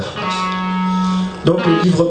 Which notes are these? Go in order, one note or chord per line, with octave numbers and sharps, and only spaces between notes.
G#3
F#3
A#3
G#3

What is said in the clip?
France. Donc les livres